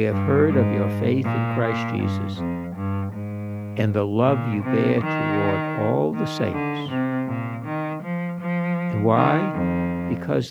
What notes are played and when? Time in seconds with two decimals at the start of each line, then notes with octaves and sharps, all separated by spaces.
0.11 G2
0.49 G#2
1.24 A#2
1.62 A#2
2.00 G2
2.38 F2
2.76 G2
3.13 G#2
4.26 A#2
4.63 C3
5.01 D#3
6.14 D#3
6.52 D3
6.89 C3
7.27 A#2
7.65 D#3
8.03 F3
8.40 F3
9.16 D#3
9.54 F2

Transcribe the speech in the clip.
have heard of your faith in Christ Jesus and the love you bear toward all the saints. And why? Because